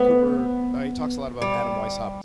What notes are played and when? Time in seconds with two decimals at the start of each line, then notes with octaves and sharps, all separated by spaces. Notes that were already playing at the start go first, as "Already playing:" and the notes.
Already playing: B3
1.42 G3